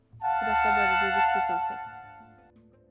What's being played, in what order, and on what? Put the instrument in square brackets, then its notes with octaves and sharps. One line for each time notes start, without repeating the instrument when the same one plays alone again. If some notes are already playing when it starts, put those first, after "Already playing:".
[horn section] F5 F#5 A5